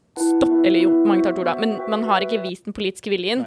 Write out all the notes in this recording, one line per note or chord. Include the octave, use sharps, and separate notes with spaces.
E4 B4 F#5 A5
B3 E4 B4 E5
B3 E4 B4 E5
B3 F#4 C5 E5
B3 F#4 C5 E5
F#4 B4 E5 G5
F#4 B4 E5 G5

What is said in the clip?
stoppe Eller jo, mange tar til orde, men man har ikke vist den politiske viljen